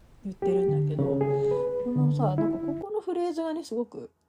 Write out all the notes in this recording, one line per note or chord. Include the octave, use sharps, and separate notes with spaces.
G4
D3
C#3
G#4
B4
D3
E4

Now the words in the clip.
言ってるんだけどこのさなんかここのフレーズがねすごく